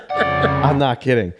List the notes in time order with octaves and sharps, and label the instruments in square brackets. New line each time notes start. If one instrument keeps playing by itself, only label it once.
[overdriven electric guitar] C2 F#5 [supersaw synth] F2 C#3 [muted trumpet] D5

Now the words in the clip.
I'm not kidding.